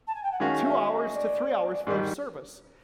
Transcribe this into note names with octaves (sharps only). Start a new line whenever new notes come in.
A5
G#5
G5
F#5
D#3 G#3 C#4 F#4 F5
E5
D#5
D5
G#2 D#3 G3 D#5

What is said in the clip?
two hours to three hours for their service.